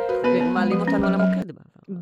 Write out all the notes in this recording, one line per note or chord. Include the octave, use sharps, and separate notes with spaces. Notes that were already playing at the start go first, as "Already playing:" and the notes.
Already playing: A#4 C5 F5
F#4 B4
B3 B4
B3
G#3
F3
C#4
F#3
F#3